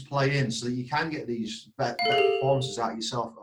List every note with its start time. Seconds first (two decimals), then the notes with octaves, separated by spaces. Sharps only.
1.99 F5
2.05 A4
2.12 G#4
2.18 G4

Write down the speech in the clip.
play in so that you can get these better, better performances out of yourself at